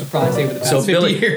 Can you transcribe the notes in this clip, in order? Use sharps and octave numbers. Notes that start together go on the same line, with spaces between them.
A#4
B1 B2 F#3 A#3 B4
D5
D5
B2 D#5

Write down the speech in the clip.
would probably say over the past so 50 Billy, years.